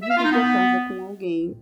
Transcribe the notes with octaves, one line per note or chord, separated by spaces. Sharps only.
E5
F5
F4
D#4
B3